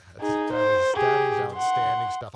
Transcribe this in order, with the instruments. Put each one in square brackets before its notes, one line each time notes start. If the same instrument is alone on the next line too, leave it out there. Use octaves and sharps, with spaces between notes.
[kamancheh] D#4 G#4
C5
G4 G#4
F#5 C6